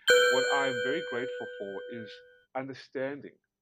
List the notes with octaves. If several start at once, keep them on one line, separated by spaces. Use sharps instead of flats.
B4 F#6 G6 G7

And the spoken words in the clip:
what I'm very grateful for is understanding,